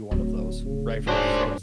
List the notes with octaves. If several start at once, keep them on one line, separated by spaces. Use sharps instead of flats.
D1 D2 F#3
C#3
G#2 C#4 D4 F#4 C5 D5